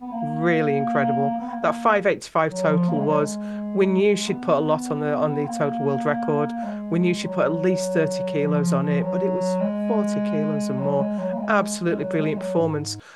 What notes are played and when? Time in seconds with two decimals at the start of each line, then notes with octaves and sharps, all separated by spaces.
0.02 B3
0.12 A#3
1.31 A#3
1.41 B3
1.49 A#3
1.61 A#3
2.49 F#3
2.69 F3
2.89 A#3
2.98 G#3
3.07 F#3
3.17 G#3
4.28 B3
5.45 A#3
6.64 G#3
7.24 F#3
8.43 F3
8.62 F3
8.82 F3
9.01 F#3
9.61 G#3
10.79 F#3
10.99 G#3
11.18 F#3
11.33 A#3
11.39 G#3
11.90 G#3
11.98 F#3
12.18 G#3
12.32 G#3
12.37 F#3
12.58 G#2